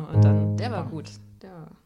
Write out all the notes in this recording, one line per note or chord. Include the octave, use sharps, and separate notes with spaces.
G#2